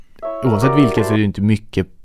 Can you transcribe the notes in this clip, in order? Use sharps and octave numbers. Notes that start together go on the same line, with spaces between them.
E4 C#5 E5
A#4
F#4 G4 A#4 D5
E4
C5 A5 B5 C6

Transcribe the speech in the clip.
oavsett vilket så är det inte mycket